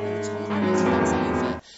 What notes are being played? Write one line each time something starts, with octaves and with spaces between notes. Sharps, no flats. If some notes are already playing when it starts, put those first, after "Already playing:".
Already playing: G#2 G#3 A3
G#2 G#3
F#2 F#3
F2 F3
E2 E3
D#2 D#3
B2